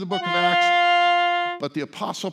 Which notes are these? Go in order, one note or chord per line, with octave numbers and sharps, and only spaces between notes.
F#5
F4 F5